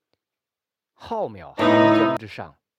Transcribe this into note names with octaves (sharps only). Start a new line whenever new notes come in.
A2 B3 D#4 E4